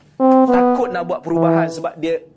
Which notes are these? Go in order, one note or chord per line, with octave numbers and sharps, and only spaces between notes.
C4
B3
E3